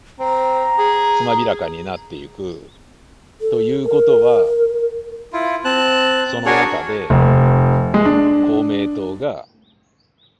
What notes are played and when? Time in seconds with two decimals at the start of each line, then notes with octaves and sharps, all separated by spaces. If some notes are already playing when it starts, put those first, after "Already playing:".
0.19 C4 A#5
0.79 G#4
3.41 A4
3.85 A#4
5.33 E4 F4
5.65 C4 A5 F#6
6.46 D4 F#4 G#4 A#4 C#5
7.10 F1
7.94 G#3
8.05 D4